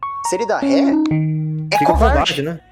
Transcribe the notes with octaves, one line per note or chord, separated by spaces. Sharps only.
C#6
A#5
C#4
D#4
D#3
G#5
C#2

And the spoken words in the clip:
se ele dá ré, é Fica covarde. covarde né?